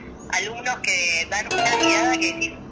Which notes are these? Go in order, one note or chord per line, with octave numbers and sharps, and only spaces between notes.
F#4
F5
A5
A#4
E4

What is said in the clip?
alumnos que dan una mirada que decís,